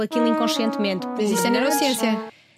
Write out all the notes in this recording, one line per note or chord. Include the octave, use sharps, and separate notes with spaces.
D#4
C#4
B3
A#4
G#5
A3